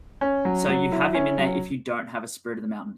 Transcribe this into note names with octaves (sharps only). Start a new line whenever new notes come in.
C#4
F#3
F#3
E4
C#4
F#3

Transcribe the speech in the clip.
So you have him in there if you don't have a Spirit of the Mountain,